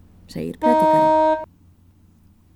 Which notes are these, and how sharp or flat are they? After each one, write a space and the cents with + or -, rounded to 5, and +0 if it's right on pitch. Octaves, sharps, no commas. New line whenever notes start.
D#4 +10